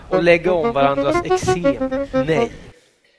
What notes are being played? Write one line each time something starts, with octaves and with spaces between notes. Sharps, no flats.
F#3
G#3
A#3
C4
C#4
D#4
F4
F#4
F#4
C#4
C4
C4
C#4
C4
A#3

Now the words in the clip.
och lägga om varandras eksem. Nej.